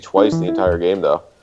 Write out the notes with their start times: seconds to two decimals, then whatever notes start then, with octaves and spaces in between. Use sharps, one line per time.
0.17 D4
0.32 E3
0.48 E4
0.67 E2